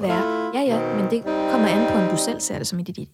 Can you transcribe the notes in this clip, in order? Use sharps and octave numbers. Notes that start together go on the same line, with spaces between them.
A3 E4 F4
B2 D#3 C4
G3 C4 D#4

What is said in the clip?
være. Ja, ja, men det kommer an på, om du selv ser det som et et